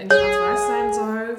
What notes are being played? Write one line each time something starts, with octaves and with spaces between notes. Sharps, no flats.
G#4 C#5